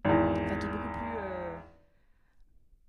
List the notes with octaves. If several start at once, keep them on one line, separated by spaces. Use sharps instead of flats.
G#1 E2